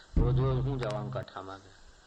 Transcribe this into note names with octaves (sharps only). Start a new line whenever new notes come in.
G#2 C3